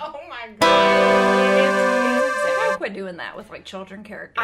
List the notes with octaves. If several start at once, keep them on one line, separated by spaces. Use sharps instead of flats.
G3 B3 E4 C5 D5